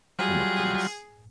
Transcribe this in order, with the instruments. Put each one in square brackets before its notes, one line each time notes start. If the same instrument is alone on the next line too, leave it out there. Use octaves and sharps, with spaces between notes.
[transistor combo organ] F#3 G3 F4 [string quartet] G#4